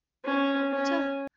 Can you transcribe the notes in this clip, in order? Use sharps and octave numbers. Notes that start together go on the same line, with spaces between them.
C#4
C#4